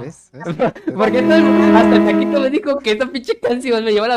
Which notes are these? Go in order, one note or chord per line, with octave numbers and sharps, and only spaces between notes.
G#3 E4